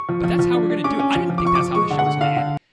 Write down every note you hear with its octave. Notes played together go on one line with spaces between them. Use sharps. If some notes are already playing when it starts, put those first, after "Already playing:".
Already playing: C#6
F3
F3
F3
D4
D4
C#4 D6
C#4
F3
F3
D6
F3 C#6
F3 D6
G#3 C#6
D3
F#5
D3
D3 F5
D3